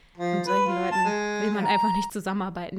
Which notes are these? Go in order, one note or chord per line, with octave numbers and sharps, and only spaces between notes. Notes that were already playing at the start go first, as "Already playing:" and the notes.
F3
B4
F4
A5
G#3
A#5